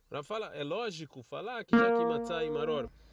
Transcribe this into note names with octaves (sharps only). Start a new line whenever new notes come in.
A#3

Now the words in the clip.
fala, é lógico falar que já que matzah e maror